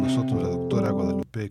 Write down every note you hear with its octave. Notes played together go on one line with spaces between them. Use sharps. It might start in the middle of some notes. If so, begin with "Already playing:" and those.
Already playing: C3
F2
G3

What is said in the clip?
nosotros la doctora Guadalupe